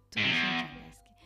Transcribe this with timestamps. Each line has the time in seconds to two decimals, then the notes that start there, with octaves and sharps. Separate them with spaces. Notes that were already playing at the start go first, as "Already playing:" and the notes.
0.17 G#2
0.24 C3
0.31 E2